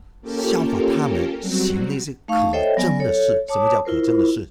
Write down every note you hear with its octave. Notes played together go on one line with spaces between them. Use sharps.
A#3 C#4 F4 G4 A4 A#4
F#3 G3 C4 F#4
A3 D#4 F5 C#6
A4 C5 C#5 D#5 E5 G5
F#3 B3 D5 G#5
A4 C#5
C#5 A5 D6 D#6
E4 F4 A#4 C5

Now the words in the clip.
效法他们行那些可憎的事。什么叫可憎的事？